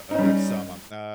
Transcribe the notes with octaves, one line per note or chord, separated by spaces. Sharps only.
G3 C#4 D#4